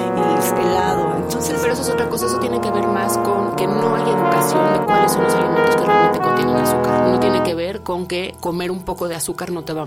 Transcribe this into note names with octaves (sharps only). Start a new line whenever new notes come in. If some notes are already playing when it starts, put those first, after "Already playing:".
Already playing: A#2 F#3 B3
G#4
G#4
F2 D#3 A#3
A#4
A#4
A#2 G#3 B3 F#4
F4
D3 F#3 A#3
F4
D#4
F2 D#3 G#3 B3 G#4
A#4
A#4
G#4
B2 G#3 B3 F#4
D#4
D#4
D#4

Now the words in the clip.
el helado, entonces... Pero eso es otra cosa, eso tiene que ver más con que no hay educación de cuáles son los alimentos que realmente contienen azúcar. No tiene que ver con que comer un poco de azúcar no te va a